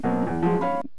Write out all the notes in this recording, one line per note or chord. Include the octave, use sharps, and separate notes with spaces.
B2 F#3 A#3 C4
E2
F3 F#3 G#3
C#5 F5 B5